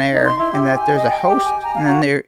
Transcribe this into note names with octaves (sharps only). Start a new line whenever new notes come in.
D#4
C6
E4
G4
G#5
D#5
G5
G4
G#5
A#5
F5
F#4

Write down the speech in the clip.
air in that there's a host and then there